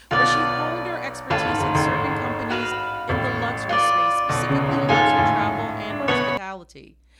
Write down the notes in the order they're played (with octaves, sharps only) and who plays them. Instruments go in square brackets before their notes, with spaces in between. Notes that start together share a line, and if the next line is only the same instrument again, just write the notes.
[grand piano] B1 B2 [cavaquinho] F4 B4 D5
[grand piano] A1 A2 [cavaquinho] B4 F5 A5
[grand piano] G#2
G#2
A1 A2
G#2
[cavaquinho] F#4 B4 F5 B5
[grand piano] A1 A2
[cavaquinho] F4 B4 D5
[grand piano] B1 B2
C#2 C#3
C#2 C#3
[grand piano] G#2 G#3 [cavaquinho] F4 A4 F5 G#5
[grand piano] A2 A3
D4
C#4
[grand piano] B2 B3 [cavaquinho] C#5 F#5 B5